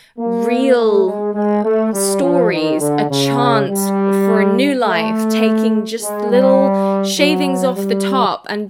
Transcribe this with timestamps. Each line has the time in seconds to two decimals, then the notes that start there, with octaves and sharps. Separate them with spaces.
0.18 A#3
0.76 A3
1.06 G#3
1.34 G#3
1.64 A3
1.93 G3
2.22 F3
2.52 D#3
2.80 D3
3.10 C#3
3.68 G3
4.85 A3
6.01 G#3
6.31 G3
7.18 F#3
7.77 G3